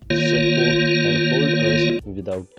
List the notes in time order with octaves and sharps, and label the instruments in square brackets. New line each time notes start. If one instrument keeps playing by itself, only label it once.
[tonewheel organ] D#3 A#3 F4 C#5